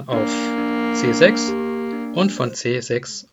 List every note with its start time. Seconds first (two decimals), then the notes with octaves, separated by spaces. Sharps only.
0.13 A#3 D4
0.58 D4
1.03 D4
1.48 G4
1.93 D4
2.38 C5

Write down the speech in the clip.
auf C6 und von C6